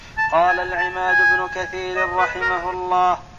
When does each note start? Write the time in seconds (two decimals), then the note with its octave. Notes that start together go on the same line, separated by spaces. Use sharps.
0.18 A5
0.48 G#5
0.78 A5
1.08 G#5
1.97 D#5
2.19 B4
2.41 A#4